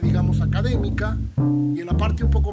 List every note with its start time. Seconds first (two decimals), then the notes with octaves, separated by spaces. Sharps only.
0.03 A#1 F2 G#2 D3
0.72 B1 F2 A2 C#4
1.38 C3 D4
1.91 G1 D#2 F3 A#3
2.21 C#2